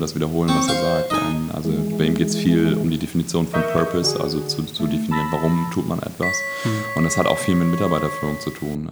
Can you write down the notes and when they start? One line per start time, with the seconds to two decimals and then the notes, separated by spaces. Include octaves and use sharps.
0.48 F#3 C4 G5 C#6
0.68 C5 F5 C#6
1.10 D4 D#4 D#5 G#5
1.65 E3 G#3
3.53 A#4 D#5 E5 C#6 E6 G6
4.02 D3 F#4 G#4
4.79 A3
5.11 A5 B5 E6 A#6
6.23 C#5 B6